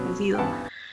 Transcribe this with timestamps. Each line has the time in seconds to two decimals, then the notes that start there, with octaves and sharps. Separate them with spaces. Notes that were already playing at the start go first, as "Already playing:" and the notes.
Already playing: B2 F#3 B3
0.35 G5
0.38 G2 E3 B3 F#5 A5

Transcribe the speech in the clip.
crecido.